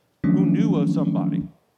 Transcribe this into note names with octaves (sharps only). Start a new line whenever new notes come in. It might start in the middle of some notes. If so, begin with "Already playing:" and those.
D#3 F3 F#3 A3 C#4 D4